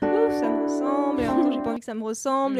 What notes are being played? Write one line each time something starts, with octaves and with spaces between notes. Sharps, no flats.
D4 F#4 A4
E4
D5
C4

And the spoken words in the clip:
ouf, ça me ressemble, et en même temps, j'ai pas envie que ça me ressemble,